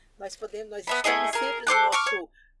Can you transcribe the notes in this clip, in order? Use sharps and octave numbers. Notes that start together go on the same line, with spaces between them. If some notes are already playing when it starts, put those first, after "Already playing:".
B3 E5 B5
A3 E4 G#4 D#5
G#4 A#4
A4 C5 D6 F#6
C#6 D6 F6
C#5